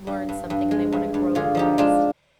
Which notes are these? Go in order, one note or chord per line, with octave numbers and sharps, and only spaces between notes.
G2
G2
G2
G#3
G2
G2
D3 F4 G#4
F3 D#4 G4
G#3 D4 F4